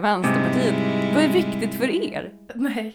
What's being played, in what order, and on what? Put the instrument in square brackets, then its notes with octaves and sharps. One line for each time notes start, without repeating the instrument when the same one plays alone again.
[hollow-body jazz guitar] G#2 C3 [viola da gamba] G3 G#3 E4